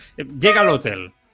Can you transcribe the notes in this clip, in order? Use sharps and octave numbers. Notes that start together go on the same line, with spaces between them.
D#5